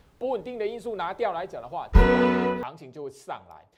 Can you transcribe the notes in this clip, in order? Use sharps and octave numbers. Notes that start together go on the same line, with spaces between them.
F#2 B3 C#4 A4 B4